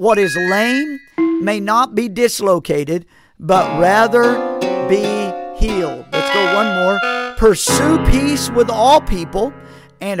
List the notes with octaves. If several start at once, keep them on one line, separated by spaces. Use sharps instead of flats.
D#7
G#6
A#6
B6
B6
E4
C#3 G#3 A#3 F5
B3 C4 D4 F4
F#3 C4 F#4 G4
D4 F#4 F5
E4 G4 F5 F#5
C#4
B5
F5
B3
F2 C#3 B4